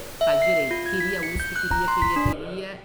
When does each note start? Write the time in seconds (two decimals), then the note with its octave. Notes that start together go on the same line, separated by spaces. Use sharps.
0.21 E5
0.42 C7
0.71 F4
0.86 G#6
1.00 B6
1.23 C#7
1.40 G6
1.56 F#6
1.71 A#5
1.88 C6
2.02 B6
2.16 D4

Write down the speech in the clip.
Faz direito. Queria USP, queria, queria, queria.